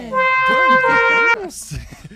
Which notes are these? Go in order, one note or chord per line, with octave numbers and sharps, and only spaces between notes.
C5
A#4